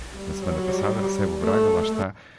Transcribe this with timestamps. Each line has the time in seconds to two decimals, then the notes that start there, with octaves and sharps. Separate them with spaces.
0.14 G3
0.42 F#3
0.71 G3
1.42 A3